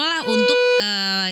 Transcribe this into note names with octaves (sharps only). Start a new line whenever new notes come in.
B4